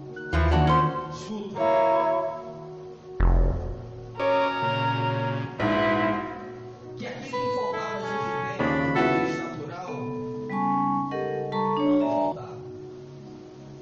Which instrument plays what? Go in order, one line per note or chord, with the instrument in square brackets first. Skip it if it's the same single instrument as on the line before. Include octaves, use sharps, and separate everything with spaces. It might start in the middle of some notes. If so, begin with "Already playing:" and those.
[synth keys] F#6
[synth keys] D#2 [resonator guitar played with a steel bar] E3 F3 E4
[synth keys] D#3 A#3 F4 [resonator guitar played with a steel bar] F#3 D4 F#4
[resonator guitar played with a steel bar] C#4 C5
[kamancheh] A#3 C#5 [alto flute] E4
[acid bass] F1
[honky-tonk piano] C#4 [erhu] A#4 [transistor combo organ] C#5 D#5 D6
[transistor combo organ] A#2 C#3
[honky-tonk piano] A#1 G#2 [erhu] E4 [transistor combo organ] B4
[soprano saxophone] B4
[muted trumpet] E4 [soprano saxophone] A4
[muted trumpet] C#4
[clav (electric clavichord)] D#2 C#3 F3 [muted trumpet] D4 [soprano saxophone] B5
[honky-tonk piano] B3 E4 F#4 [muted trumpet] A4
[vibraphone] B3 A4
G3 B3 C#4 G#5 A5 C#6
G4 A4 A#4 D#5 F#5
G3 A4 A5 A#5 C#6
D4 C#5
D5 E5 G#5 A#5